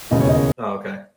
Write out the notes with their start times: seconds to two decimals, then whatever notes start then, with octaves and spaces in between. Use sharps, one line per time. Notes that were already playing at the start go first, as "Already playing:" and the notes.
0.11 E1 D#2 C#3 E3 D#5
0.20 C#5
0.29 D#5